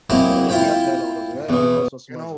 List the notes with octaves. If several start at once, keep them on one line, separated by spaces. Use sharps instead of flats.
F#3 G#3 A#3 C4 E4
E4 F4 C5 G5 B5
E2 B2